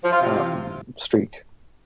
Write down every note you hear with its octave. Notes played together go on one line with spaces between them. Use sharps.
F3
F4
C3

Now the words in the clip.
um, streak.